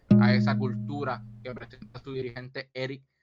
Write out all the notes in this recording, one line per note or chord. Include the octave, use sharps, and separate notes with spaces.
A#2 G#3